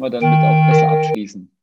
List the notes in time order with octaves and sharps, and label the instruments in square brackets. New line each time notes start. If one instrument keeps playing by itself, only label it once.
[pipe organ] D#3 G5
[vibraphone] A#4